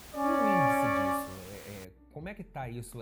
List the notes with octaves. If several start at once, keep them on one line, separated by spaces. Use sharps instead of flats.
C#4 D5